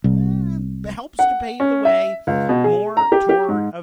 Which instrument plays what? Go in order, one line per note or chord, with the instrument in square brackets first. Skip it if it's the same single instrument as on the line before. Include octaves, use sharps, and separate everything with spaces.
[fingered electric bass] C2
[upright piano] F#5
C#4
E5
C#2
B2
G#4
A#5
G4
G4
G#2